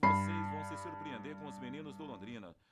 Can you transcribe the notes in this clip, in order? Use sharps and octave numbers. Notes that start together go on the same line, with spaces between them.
G2 B5 C7